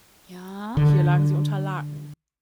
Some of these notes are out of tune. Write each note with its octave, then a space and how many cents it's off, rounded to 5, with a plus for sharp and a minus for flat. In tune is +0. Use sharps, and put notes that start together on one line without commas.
D3 +5